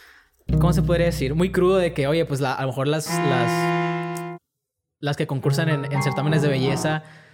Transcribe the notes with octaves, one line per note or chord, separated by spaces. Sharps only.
B1 D#3
E3 F4
C#3
A#4 E6
G3 G#5 A#5 C#6 C7
C2 E3
A#1 D#4 F4 F#5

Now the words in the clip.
¿Cómo se podría decir? Muy crudo de que, oye, pues a lo mejor las, las, las que concursan en, en certámenes de belleza